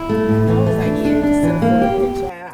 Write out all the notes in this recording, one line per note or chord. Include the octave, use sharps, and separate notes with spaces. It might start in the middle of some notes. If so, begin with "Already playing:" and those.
Already playing: E4
A3
A2
E3
A3
D4
D4
D4
E3
A#3
G4
G4